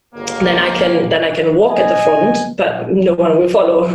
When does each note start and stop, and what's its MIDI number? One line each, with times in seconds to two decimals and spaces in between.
0.15 1.19 31
0.15 1.19 37
0.15 1.19 58
1.69 2.46 75
1.69 2.46 80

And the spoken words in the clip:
Then I can then I can walk at the front, but no one will follow,